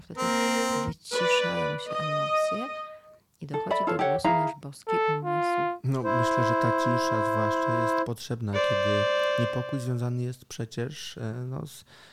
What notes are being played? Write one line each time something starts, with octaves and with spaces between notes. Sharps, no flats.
A#3 C4 A#4
B4 D5
D#5
A4
D5 E5 B5
F4 A4 C#5 A5
G4 A4 C#5 F#5
E4 G#4 F5 A#5
A4
F4
E4 C5
C5 D5